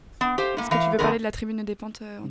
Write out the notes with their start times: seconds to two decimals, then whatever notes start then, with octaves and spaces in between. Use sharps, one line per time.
0.21 B3
0.38 G4 C5 F5
0.57 A2 A#3
0.71 E3 F5
0.99 F2 D3 B3 G#4 A#4